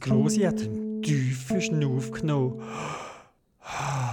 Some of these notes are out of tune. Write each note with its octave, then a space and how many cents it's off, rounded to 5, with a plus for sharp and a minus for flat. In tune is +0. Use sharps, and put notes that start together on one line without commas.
A3 -30
A3 +15